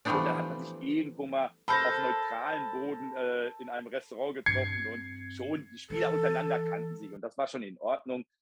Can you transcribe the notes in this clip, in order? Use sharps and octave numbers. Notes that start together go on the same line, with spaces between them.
E3 F3 G3 A3 B3 D4
A4 A#4 C5 B5 G6 A#6
G2 C4 G#6 C7 C#7
E3 A4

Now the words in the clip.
Und dann hat man sich irgendwo mal auf neutralen Boden äh, in einem Restaurant getroffen und schon die Spieler untereinander kannten sich. Und das war schon in Ordnung.